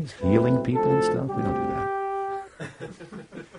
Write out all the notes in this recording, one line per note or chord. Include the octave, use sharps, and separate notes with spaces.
C2 B2 A3 C4 B4
D2 C3 F3 A4
D2 C3 G3 G4